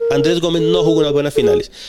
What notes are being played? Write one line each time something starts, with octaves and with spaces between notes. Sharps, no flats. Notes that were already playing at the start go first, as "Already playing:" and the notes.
Already playing: A#4
A4
A4
G#4